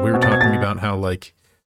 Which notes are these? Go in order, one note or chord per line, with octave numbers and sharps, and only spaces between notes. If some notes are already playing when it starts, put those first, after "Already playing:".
Already playing: C4
B2
A6
G#6
B2 A6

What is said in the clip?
We were talking about how like